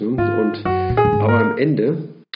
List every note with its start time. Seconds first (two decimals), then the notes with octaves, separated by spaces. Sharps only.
0.18 G#2 F4
0.65 F#2 F#4
0.89 A#2
0.97 G#4
1.05 F#2
1.13 G#2
1.28 A#4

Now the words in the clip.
Ne? Und aber am Ende